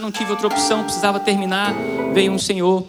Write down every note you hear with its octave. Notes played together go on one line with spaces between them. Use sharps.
A#3 A4 D5
D3 A3 G4 A#4 F5
E2 A2 C3 A3 A#3 G#4 F#5
B4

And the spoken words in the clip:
não tive outra opção, precisava terminar. Veio um senhor,